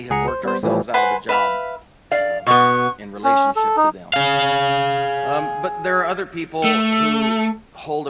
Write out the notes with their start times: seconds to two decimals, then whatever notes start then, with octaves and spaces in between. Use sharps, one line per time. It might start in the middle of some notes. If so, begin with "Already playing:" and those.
0.10 C#2 G#4 F#5 A#5 C#7
0.28 C5
0.44 G3 B3 C5
0.63 A2 E3 F3 G3
0.94 B4 C5 F#5 G#5
1.29 B4 E5 F5 B5
2.12 D5 F5
2.47 B2 B3 C#6
3.24 C#4
3.56 A4
3.77 D#4
4.14 G#4 F5
6.64 A3